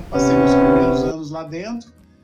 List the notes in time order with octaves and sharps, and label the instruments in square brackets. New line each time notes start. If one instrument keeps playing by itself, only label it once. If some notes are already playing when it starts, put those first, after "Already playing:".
[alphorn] C3 [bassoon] B3 [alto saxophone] C#4